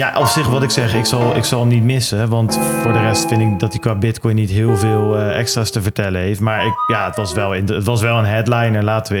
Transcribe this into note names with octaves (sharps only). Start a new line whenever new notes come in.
F5 A5 A#5 C6 C#6 F6
A2
F3 A4 C#5
A2 G4 A5
G1 C2 D#4 D5 F5 A5
D2 E3 C4 G#5
G4
B5
D#6
E5
D#5
F#4